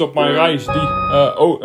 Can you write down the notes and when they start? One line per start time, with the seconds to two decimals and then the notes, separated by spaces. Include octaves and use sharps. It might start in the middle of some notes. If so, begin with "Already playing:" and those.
0.18 C4 F#4 B4
0.68 F#1 B1 C#5 G#5 D#6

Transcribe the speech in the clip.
op mijn reis. Die uh, ook